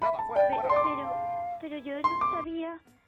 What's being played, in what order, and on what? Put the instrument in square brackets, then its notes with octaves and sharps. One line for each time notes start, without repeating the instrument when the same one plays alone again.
[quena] E5 [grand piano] B5
[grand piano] A5
[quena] D5 [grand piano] G5
[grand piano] A5
[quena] C5
[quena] D5 [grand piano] C6
[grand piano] D6
C6
[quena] F5
[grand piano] C6
D6